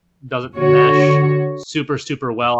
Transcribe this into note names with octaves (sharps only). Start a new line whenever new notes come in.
D3 F#4 C#5